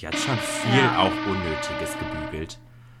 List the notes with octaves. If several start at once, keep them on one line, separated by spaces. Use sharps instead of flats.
D4 D#4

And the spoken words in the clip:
Die hat schon viel Ja. auch Unnötiges gebügelt.